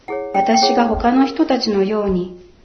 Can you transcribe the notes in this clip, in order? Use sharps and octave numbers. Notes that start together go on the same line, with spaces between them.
E4 G#4 C#5 F#5
C#4 G5
G5
E4 G#4 C#5 F#5
C#4
F#4 A#4